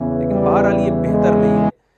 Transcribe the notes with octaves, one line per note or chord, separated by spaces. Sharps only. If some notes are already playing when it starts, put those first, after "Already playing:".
Already playing: E2 C#3 E3
G3
G#3